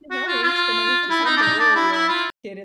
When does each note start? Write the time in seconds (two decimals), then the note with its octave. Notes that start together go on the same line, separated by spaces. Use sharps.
0.11 F#4
0.28 F4
0.43 F4
1.10 E4
1.25 D#4
1.36 D4
1.42 D#4
1.59 D4
1.75 E4
1.92 E4
2.08 F4